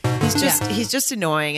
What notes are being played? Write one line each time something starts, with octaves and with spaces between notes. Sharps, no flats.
G#2 B2
G2 D3
D4
G#2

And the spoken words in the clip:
he's just he's just annoying.